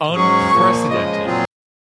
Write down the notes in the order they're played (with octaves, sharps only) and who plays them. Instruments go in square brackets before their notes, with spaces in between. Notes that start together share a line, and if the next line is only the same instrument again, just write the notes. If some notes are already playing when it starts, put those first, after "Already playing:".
[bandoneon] G#2 F#3 C#4 G#4 [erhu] C#6
[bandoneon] A#2 F3 A#3
[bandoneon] C#3 F3 G#3 [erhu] D#5
[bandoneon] A#2 F#3 C4 F4 G#4